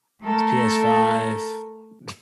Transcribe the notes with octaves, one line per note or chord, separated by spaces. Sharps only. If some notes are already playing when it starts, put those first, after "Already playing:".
A3 A4 A#4